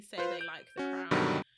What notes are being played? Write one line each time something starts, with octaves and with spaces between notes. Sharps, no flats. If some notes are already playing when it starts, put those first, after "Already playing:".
F4 B4 C5
G6 D7
C#4 F#4
G2 B2 D3 D#3 F#3 G3